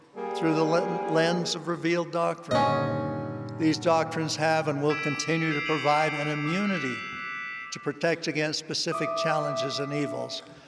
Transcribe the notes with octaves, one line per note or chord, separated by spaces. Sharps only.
G3 A#3 G#4
G2 A#2 D3 D#3 C#4 C5 C#5 D#5
D6 E6 G#6 B6 D7 E7
G6 C7 D7 F7
D6 C#7 D#7 F7 F#7
D6 E6
F#6 B6 E7
E5 D6 D#6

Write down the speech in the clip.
through the lens of revealed doctrine. These doctrines have and will continue to provide an immunity to protect against specific challenges and evils